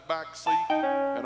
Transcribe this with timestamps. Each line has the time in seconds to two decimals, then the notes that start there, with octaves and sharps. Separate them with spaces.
0.47 A5
0.70 D#4 G5
0.83 C#4